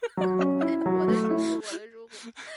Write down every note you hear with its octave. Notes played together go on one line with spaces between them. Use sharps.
F#3
C#4
E4
F#3
A3
E4